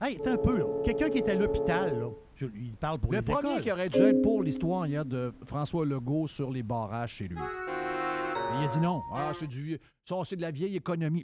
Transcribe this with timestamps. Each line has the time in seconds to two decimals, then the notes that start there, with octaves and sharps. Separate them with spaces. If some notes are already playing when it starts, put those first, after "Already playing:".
0.18 A#1 C#3 A4
3.94 C4 D4 G#4 C5 D5
7.37 F#4 G#4 E6
7.68 D#3 C4 F4
8.35 A#2 C#3 A#5
9.15 F3